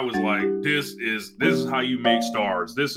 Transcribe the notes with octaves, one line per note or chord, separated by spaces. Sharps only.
G3 D4 F#4 F#5 A6
E4 G4
F3 B3 D#4 G4 C#5
A#3 C#5 D5 F5 D6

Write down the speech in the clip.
was like, "This is this is how you make stars. This